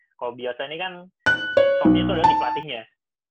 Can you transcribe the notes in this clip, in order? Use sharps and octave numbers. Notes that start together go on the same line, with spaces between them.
F#6
C#5
B1
A5